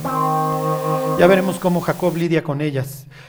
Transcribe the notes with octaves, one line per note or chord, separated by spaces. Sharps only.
D#3 C4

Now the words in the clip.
¿no? Ya veremos cómo Jacob lidia con ellas.